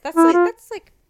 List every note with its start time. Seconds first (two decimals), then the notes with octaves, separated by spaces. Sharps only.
0.16 E4
0.33 F4